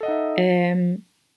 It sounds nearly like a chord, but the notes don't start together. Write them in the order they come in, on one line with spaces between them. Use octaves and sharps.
A4 D#5 F#5 D#4 E5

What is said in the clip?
Ehm,